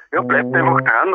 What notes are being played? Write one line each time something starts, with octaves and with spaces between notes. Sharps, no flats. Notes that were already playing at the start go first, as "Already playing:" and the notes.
B2
C3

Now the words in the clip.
ja, bleibt einfach dran